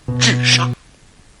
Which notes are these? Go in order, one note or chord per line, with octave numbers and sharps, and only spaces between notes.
B2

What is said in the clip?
治伤。